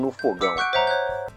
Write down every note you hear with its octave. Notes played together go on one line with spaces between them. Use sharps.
G6
D6 E6 B6 C#7
F#5 C#6 F#6 G6 D7
C5 C#5 E5 F#5 A#5
C#5 F#6 G6